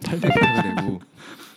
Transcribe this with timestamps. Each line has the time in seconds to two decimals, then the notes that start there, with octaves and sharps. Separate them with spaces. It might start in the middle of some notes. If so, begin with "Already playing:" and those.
0.24 D5
0.30 F5
0.37 A#4
0.43 A5